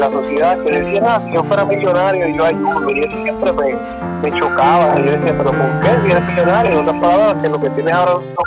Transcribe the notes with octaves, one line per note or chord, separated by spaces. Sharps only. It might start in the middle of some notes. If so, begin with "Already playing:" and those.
Already playing: A3
C4
C4
F3
A#2
D3
D3
D4
D4
G3
A#3
A3
C4
A#3
F2
F3
F3
D3
C4
D#3
F2
A#3
F3
D4
D4
D#3
C4
C3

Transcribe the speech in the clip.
la sociedad, que decía, ah, si yo fuera millonario yo ayudo, y eso siempre me, me chocaba. Yo decía, pero ¿por qué? Si eres millonario, en otras palabras, que lo que tienes ahora no